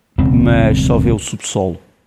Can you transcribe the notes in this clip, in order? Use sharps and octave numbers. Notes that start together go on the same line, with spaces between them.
E1 C#2 C4